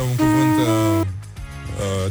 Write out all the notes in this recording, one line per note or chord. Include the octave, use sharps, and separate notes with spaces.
D#4
E4